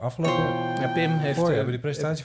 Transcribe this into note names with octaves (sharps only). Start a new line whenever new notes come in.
B2 E3 F4 C5 C#5 G5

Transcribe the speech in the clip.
Afgelopen Ja, Pim heeft... voor eh, hebben die presentatie